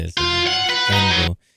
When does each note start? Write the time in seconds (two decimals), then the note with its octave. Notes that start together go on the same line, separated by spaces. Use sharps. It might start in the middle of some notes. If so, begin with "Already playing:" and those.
0.18 F4
0.47 F#5
0.70 B4
0.93 D#4
1.10 F#3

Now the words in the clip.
del Señor, buscando,